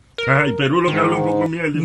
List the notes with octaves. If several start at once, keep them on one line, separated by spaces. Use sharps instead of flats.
A#4
G#2 D#3